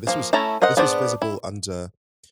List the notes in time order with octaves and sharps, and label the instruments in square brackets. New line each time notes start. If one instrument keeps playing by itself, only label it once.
[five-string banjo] F3 A#3
A3 C#4 E4 A5 A#5
A#4 C5 D#5 F#5
B3 D4 G#4 C5 D5
E4